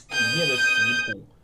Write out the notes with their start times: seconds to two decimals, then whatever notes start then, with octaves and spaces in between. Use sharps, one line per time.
0.11 D#6 G6